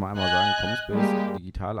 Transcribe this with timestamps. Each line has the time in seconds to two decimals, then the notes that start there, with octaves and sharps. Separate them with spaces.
0.18 D#5 G#5 F#6
0.93 G3 G#3 A#3 G4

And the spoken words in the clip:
mal einmal sagen, Comspace, digitale